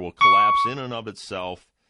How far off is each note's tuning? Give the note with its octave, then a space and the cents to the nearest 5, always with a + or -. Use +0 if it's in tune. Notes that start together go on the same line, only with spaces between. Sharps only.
C#6 +15